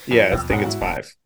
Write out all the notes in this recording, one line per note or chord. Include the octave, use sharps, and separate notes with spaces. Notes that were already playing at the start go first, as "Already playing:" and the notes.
F2
D#2 B2
E1 G#2 G#4 F#5
E4 F#4 F#5
D#1 D4 A5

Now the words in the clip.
Yeah, I think it's five.